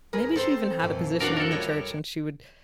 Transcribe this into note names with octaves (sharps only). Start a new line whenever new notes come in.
D#2 G#4 A#4 B4
C4 A4 C5
F2 A#2 E3
F#3 D4 F#4 A#4 F5 F#5
A4 A#4
G3 C#5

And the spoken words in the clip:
Maybe she even had a position in the church, and she would